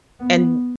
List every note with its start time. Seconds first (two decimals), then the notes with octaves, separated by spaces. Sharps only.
0.20 B3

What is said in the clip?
and